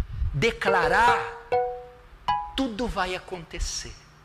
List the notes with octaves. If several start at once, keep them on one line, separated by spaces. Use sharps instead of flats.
A#4
B4
A#4 G5 E6
B4 F#5
G#5 B5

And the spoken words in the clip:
declarar, tudo vai acontecer.